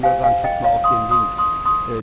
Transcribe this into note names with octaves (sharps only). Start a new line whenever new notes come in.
G4 C5 F5 G#5
F5 G#5
D#5 G5
C#5 F5
C6 D#6
C6 D#6
C6 D#6
C6 D#6